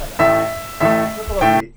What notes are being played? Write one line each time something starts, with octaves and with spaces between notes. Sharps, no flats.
A1 A2 A3 E5
A1 A2 A3 E5
A2 A3 G5